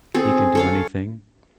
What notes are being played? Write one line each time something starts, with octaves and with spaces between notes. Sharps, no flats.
C4 G#4 A4
A4 C#5 F5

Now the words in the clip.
He can do anything.